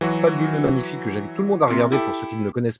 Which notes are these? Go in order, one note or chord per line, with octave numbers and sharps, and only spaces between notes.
E3 F#3 F#4
C3 A#3
E4 G4 A4